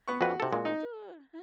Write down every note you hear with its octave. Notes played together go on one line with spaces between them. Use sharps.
B3 C#6
F2 F#4 B4
C3 A4
A#2 G#3
D#4